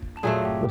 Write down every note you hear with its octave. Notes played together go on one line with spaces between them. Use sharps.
A#2 F#3 A3 G#4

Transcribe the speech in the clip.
no